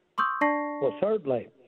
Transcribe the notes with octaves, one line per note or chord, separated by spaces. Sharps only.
C6 C#6 D#6 E6 G6
D4 D5 A5 C#6 A#6 C7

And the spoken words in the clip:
Well, certainly,